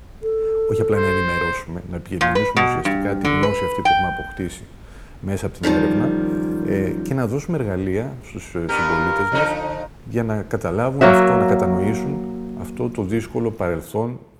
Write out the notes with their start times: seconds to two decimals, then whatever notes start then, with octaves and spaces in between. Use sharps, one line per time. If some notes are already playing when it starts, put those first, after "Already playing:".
0.23 A4
0.96 C5
2.21 A#2
2.35 B4
2.57 B2
2.85 G2
3.25 D3
3.43 B4
3.85 G5
5.63 F#2 D#3 F3 G3
8.69 G2 B3 G4 A#4
9.32 D3 F3 D#4
11.01 F#3 A#3 F#4 E5